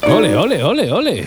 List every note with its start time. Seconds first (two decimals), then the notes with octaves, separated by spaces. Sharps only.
0.03 D5
0.06 D#4
0.08 C#5
0.11 F#4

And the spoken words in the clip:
Ole, ole, ole, ole.